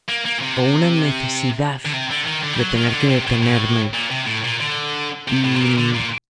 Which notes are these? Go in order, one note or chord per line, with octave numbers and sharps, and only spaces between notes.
A#3
A#3
A#2
C3
D3
C3
D3
D#3
D3
G3
F#3
D#3
D#3
D3
C3
A2
A2
A#2
C3
A2
A#2
D3
C3
A2
C3
A#2
D3
A#2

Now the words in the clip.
o una necesidad de tener que detenerme y,